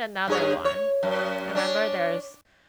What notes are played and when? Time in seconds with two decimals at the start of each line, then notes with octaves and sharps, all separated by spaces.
0.28 G2 G#4 C#5
0.65 C#5
1.03 F#2
1.55 C#4 D4